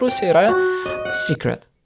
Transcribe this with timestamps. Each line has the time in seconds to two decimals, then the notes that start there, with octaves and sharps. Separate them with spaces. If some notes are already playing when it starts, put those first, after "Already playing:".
0.08 G5
0.48 F#4
0.86 D#5
1.05 F#5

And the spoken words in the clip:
Rusija yra secret.